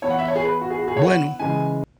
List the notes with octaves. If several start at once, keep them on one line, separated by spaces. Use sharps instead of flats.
E3 B3 E4 C#5
F#5
E5
C#5
G#4
B4
F#4
G#4
F#4
G#4
C#5
F#5
C#3 E3 G#3 G#5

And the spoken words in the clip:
Bueno,